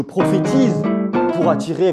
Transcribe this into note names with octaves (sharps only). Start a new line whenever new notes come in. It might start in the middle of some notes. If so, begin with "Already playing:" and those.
C3 D#3 F#3 A#3 D#4 B4
D#2 D3 F#3 G#3
G3 A3 E4
B1 A#3 B3 F4 C5 A5
E4
B2 G#3 C#4